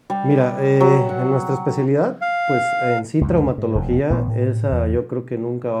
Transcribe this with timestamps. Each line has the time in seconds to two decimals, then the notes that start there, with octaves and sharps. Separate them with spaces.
0.10 G3
0.80 F#3
1.09 F#5
2.21 F5
3.21 C#2 F#2
3.58 G#2
3.75 F1 E2
4.10 A1 A#2 B3
4.27 A2
4.72 E2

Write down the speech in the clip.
Mira, eh, en nuestra especialidad, pues en sí traumatología, esa yo creo que nunca va